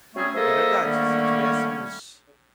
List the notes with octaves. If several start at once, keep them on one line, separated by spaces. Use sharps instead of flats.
F#3 G3 A3 C4 C#4 G#4
A#3 G#4 A4 C5 D#5 E5
D3 D#3 G3 A3 A#3 C#4